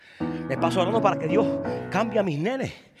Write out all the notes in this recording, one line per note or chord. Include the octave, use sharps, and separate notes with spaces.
E2 D#4
B2 A#3 E4
G1 C#4
G2 E3 C#4
B1 B3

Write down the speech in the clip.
me paso orando para que Dios cambie a mis nenes.